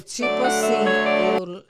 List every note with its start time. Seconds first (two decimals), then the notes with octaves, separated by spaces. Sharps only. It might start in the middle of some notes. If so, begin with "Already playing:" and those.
0.21 D3 F#3 A3 D5
0.42 F#5
0.63 E5
0.85 C#5
1.06 D5